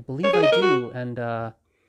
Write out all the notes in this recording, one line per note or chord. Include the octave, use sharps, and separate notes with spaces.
C#5
G#4
D#5
A#4
F#4